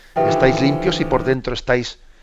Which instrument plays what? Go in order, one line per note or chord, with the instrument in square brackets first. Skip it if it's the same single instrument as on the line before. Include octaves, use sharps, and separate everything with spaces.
[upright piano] D#3 F3 [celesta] G4 B4 E5 G5
[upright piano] D3 E3
D#3